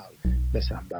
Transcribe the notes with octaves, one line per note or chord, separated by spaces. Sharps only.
B1